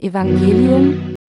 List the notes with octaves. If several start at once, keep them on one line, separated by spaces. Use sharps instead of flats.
F#2 D#3 F#3 B3 F#4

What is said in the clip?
Evangelium,